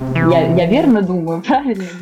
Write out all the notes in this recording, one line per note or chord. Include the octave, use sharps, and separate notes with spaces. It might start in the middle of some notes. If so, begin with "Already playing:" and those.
Already playing: C3
E3